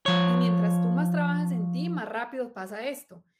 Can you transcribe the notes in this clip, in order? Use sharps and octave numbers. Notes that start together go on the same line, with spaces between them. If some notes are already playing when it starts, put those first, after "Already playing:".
F3 C#5